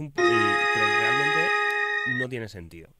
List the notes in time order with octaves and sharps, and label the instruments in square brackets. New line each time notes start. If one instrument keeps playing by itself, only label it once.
[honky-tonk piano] F4 [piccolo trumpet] G#4 [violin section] D#6 [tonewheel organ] A#6